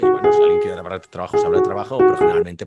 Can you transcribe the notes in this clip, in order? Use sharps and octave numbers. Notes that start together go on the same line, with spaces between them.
F#4
G#4
G#4
F#4
F#4
G#4